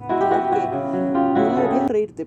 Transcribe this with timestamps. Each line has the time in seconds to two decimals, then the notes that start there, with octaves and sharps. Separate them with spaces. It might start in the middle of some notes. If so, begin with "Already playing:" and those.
Already playing: B3
0.09 G#3 E4 F#4
0.21 G4
0.31 B3 E4 F#4
0.44 G4
0.52 B3 E4 F#4
0.72 C#3
0.93 F#3
1.14 C#3 F4 G4
1.35 C#3 E4 F#4
1.57 C#3 A4
1.64 G#4
1.71 G4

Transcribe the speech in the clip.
de las que no deberías reírte.